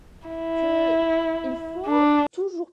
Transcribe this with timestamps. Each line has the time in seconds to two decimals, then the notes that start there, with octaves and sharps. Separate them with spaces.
0.28 E4
1.86 D4